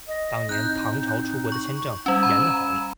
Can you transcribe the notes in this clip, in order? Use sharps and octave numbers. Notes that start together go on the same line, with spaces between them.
D#5
A2 C4 D#4 F#6 G6
C#6
G3 C#4 F5 G#5 E6
A#5 B5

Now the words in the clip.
当年唐朝出国的签证严得很，